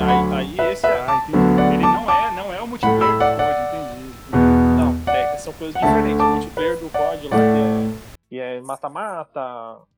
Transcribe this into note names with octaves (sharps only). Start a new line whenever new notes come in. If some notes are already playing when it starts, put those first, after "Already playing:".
Already playing: D2 D3 F#3
F#5 B5
B4 E5
B4 E5
A5 D6
D2 D3 F#3 B3
D5 F#5
A5 D6
A5 D6
A2 A3 F#5 B5
B5 E6
D5 F#5
D5 F#5
E2 B2 B3
D5 F#5
F#5
D2 D3 A3 E5 A5
A5 D6
B4
D5 F#5
A2 A3 D5 F#5